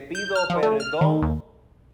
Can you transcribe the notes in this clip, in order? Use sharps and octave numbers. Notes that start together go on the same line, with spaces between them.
G6
F6
F3
A3
F6
D#3
D#2